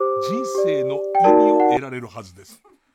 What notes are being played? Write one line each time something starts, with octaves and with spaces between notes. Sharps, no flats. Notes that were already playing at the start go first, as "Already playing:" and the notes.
Already playing: G4 C5 D6
G4 D5
G5
D#4 F#4 A#4 D5 A5
F#5